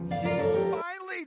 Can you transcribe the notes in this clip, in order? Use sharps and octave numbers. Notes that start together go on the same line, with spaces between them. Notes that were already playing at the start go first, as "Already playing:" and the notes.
Already playing: E2 C#3 F3
D5 F5
A#4 D5
A4 C#5
G4 A#4